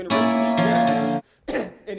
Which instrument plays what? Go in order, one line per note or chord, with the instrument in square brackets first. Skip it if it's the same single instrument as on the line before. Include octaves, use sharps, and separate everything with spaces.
[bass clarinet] A#3 [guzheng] C#4 E4 D5
[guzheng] F3 C#4
D3